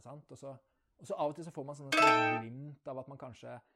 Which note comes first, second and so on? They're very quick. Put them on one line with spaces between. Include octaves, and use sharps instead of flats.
D#4 E5 A4 G5